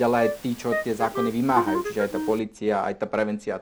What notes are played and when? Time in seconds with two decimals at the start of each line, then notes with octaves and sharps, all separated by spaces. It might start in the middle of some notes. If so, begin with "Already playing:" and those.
0.15 D5
0.72 D#5
1.00 G#4
1.14 G4
1.56 F4
1.67 D#4
1.75 F4
1.85 G#4
2.00 A#4
2.12 D#4